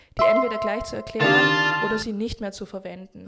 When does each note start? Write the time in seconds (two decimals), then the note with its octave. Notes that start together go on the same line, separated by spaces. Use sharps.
0.19 E5 C6
1.20 D#3 D4 F4 G4 A5